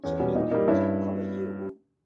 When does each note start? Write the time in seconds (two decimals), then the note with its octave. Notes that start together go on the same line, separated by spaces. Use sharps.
0.03 E2 C#4
0.19 B2 G3 C#4
0.35 A#2 D#4
0.51 G3 A#3 D#4
0.68 G2 C#4 E4